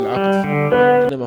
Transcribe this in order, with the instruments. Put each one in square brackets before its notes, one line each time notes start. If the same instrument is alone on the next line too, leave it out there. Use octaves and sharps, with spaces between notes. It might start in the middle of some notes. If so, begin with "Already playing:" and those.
Already playing: [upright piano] G4
[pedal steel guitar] G3
D3
[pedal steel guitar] B3 [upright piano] B4